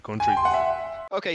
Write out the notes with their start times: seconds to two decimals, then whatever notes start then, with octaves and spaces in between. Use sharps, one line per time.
0.20 G#5
0.28 G5
0.37 C6
0.45 F#5
0.54 E5